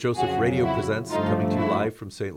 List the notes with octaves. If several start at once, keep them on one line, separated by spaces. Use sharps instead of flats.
F2 C#3 F#3 F#4 G#4
E4 F#4
G2 D3 F3 A3 D#4 F4
E4 F#4